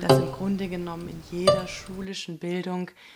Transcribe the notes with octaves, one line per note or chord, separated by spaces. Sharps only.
C3
D5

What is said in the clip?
dass im Grunde genommen in jeder schulischen Bildung